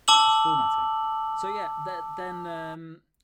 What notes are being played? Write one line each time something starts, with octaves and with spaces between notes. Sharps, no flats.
A5 D6 E6 F#7